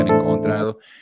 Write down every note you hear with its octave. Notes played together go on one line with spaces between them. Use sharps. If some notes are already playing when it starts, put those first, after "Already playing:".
Already playing: A2 E3 A3 D4 C5 E5
A4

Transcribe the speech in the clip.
han encontrado.